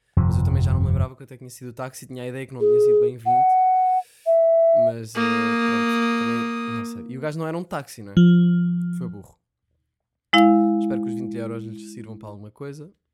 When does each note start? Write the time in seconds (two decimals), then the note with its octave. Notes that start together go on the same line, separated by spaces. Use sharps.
0.17 G1 F2 C3 F3
2.60 G#4
3.26 F#5
4.26 E5
5.15 A#3 D#6
8.17 F3
10.33 G#3 E4 F5